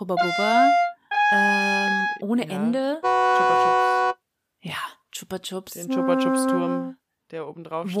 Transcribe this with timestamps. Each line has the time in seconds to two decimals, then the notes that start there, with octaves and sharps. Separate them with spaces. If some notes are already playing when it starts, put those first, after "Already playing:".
0.17 F5
1.12 G#5
3.04 F#4 B4
5.87 C4